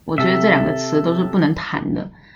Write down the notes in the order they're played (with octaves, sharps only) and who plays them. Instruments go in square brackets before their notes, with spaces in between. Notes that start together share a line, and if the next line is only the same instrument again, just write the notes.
[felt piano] C3 [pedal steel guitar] A4 E5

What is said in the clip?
我觉得这两个词都是不能谈的，